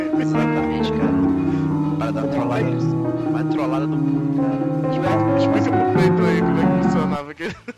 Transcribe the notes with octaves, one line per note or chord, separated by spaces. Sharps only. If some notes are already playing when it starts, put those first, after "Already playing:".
Already playing: D#4
D#3
A#3
D#2
A3
F#2
D#3
D#3
G2
G2
C#4
B2
E3
E3
D#4
D#3
D#3
D#3
C#3
C#3
C4
D#3
C4
A2
C#4
G#2
F#4
F3
A3
C#2
F#3
F#3